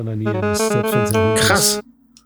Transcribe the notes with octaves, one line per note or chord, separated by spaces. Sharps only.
G#3
F#3
G#3
A3
G#3
A3
G#3
A3
F#3
G#3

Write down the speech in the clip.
in der Nähe ist, selbst wenn es der Hund Krass. ist.